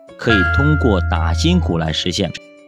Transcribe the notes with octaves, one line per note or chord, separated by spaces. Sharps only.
E2 F5 F6 G#6